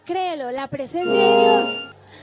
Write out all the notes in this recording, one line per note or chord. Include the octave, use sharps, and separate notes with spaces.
C3 G#3 A#3 F6